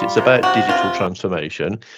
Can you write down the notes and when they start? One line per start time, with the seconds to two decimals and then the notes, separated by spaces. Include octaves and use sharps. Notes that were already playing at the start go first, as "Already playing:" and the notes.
Already playing: G3 F4
0.18 C3
0.43 C3 F#4
0.69 C3 F4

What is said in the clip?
It's about digital transformation.